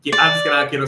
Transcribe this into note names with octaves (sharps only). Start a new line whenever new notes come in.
D5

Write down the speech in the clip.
antes que nada quiero